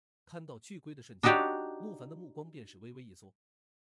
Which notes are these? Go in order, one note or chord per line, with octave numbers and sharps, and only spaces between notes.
D4 D#4 F#4 G4 C#5 D5